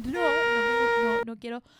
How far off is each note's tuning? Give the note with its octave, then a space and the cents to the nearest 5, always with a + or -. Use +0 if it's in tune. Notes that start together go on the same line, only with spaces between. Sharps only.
A#4 +10